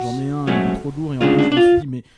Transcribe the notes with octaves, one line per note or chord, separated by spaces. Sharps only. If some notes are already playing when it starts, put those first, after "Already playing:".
Already playing: F#4
G#2 F#3 A3 C#4
D2 C#3 G#3 D4 F4
D4
D4
F4